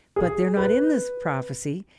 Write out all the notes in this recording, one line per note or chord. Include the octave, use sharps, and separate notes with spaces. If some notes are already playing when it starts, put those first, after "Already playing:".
G#4
B4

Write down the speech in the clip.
But they're not in this prophecy.